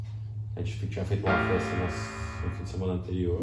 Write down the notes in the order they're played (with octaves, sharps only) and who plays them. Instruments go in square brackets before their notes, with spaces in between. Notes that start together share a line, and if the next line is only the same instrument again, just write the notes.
[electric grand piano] A1 A2 G4 F5 F6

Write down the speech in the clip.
A gente tinha feito uma festa nas- no fim de semana anterior.